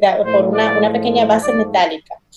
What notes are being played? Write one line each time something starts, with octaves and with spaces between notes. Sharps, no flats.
A2 F3 G#3 C5
D5
G#2 F3 A3 D5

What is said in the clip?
por una, una, pequeña base metálica.